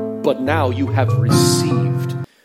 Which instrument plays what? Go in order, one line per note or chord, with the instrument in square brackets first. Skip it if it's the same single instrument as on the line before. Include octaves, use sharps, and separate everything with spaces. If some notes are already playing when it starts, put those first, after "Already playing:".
Already playing: [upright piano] A2 A3 C4
[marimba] G2
A2
C3
[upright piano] G2 F3 C4 F4 [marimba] D3
[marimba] C3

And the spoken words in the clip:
but now you have received